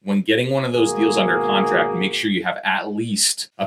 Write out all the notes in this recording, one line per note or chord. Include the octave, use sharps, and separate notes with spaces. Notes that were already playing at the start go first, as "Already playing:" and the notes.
G#1 B2 A#3 F#4 G#4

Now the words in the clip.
When getting one of those deals under contract, make sure you have at least a